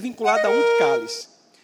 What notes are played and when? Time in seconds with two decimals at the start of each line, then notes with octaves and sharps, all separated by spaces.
0.24 F#5
0.35 D#5
0.46 A#4